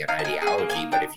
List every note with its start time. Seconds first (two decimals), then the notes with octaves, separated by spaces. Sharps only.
0.08 D#4 F5
0.19 A5
0.25 A#3 G#5
0.42 G#4
0.47 G#5
0.58 A#3
0.70 G#5
0.75 D#4
0.92 D4 G5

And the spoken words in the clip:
an ideology. But if